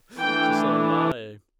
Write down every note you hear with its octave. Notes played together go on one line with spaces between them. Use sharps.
E3 A3 D4 G5